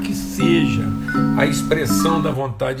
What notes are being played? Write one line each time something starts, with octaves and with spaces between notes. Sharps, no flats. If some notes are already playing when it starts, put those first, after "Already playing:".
Already playing: G3 C#4
D3 A3 C#4 E6
F#6
D3 A3 C#4 E6
G3 D4 E6
D6
C#6